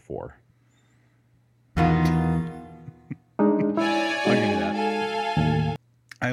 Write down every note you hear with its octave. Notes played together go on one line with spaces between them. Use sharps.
E2 B2 D#3 F4
G#3 D4 D#4
E4 C#5 D5 G#5
G#3 D#4 F#4
A4 F5 G#5
D#2 A2